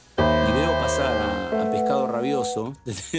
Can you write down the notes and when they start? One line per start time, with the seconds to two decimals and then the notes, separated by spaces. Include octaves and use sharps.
0.18 D#2 C5 E5 B5
1.52 A3 B4 F#5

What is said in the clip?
Y veo pasar a, Pescado Rabioso